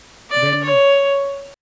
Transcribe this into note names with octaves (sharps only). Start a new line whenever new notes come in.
D5
C#5